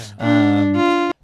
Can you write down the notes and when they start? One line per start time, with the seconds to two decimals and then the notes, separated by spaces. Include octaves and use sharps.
0.21 D4
0.76 F4